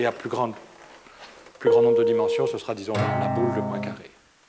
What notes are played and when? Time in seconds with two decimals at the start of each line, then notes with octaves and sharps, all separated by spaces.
1.67 A#4
2.95 G#2 C3